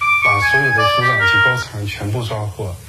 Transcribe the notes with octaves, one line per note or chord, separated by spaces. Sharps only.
D6
C#6
G#5
G#5
D5
G4
A#4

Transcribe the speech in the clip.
把所有的组长及高层全部抓获。